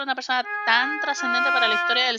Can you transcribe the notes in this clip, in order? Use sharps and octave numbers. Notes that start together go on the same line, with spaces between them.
G#4
F4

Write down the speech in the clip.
una persona tan trascendente para la historia del